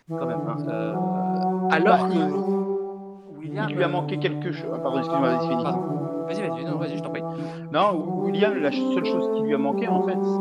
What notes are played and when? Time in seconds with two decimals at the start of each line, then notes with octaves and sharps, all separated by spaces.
0.08 E3
0.36 D3
0.54 D3
0.63 E3
0.92 F#3
2.30 G3
2.45 G3
3.42 D3
4.54 E3
5.66 F#3
5.77 E3
5.88 D3
5.99 E3
6.68 D3
6.77 E3
7.90 F#3
7.97 E3
8.06 F#3
8.17 G3
8.46 D4
8.52 C4
8.60 D4
8.70 B3
8.73 C4
9.01 A3
9.57 A3
9.71 G3
9.84 F#3
9.99 G3
10.12 G3